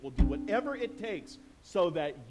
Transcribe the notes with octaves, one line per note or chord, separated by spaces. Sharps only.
C4 D4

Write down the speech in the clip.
will do whatever it takes so that